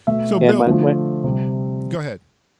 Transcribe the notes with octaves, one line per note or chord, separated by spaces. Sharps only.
B2 A3 E5
D3 F3 A3
C3 G3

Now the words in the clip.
So, Bill, my, my, Go ahead.